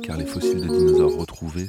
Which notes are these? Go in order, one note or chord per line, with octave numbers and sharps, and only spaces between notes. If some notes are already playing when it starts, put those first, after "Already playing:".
Already playing: A#3
C#4
A#3 F#4
A#3 F#4
G#4